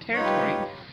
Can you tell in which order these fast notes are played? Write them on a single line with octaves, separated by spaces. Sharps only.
C#5 D#4 F4 B4 G4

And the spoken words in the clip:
Territory.